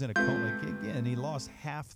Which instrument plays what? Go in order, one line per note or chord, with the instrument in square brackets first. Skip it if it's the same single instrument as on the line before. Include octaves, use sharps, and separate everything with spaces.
[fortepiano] C3 A3 [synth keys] G#3 B4 [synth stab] F4 [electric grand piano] G6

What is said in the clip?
in a coma again. He lost half